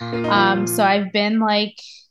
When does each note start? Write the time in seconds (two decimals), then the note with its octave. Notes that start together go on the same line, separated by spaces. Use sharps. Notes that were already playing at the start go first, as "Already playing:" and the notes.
Already playing: A#2
0.13 A#3 F4
0.24 D#4
0.34 F3 F4
0.55 A#2